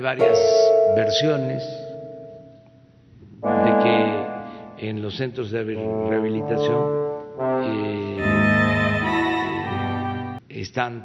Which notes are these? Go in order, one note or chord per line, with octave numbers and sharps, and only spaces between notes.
A4 A#4 C#5 E5 F5
D3 E3 G#3 A#3 B3 D4
A2
D3
C3
D#2 G#2 G#3 D#5 E5 A6
E4 F#4 A5 B5 A#6
G2 B2 G4